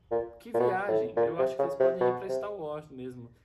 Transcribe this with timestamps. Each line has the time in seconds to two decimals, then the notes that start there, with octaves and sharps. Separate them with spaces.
0.11 A#2
0.54 A#2
0.60 B2
0.88 A2
1.17 A#2
1.39 C3
1.59 C#3
1.80 C3
2.01 B2
2.29 C3